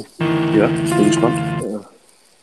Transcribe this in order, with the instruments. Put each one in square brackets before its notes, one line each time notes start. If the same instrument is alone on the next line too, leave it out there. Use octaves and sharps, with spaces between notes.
[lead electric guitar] D2 E3 [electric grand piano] D#3 [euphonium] E4
[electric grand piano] F4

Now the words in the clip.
Ja, ich bin gespannt.